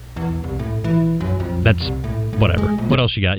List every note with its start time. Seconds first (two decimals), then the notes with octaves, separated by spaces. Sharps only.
0.16 E2
0.44 C2
0.59 A2
0.84 E3
1.20 F#2
1.40 F2
1.80 C2
2.04 A2
2.33 A2
2.58 G#3
2.78 A#1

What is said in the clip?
That's whatever. What else you got?